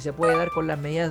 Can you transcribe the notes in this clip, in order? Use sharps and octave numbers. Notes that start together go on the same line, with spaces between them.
D#5
F#5
D6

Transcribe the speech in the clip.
se puede dar con las medidas